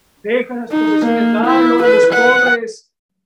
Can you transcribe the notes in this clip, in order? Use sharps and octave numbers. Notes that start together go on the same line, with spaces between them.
D#4
A#3
E4
B4
F#5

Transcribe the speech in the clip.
Deja las posesiones, dalo a los pobres.